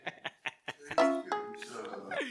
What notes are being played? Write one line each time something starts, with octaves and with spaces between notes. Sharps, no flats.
C#4 F4 E5
G#4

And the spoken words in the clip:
see ilus küll, mis seal on.